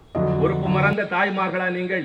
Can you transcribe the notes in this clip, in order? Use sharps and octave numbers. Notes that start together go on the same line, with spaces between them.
F2 D3 F#3 D#5
D3 F#3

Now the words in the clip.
பொறுப்பு மறந்த தாய்மார்களா நீங்கள்?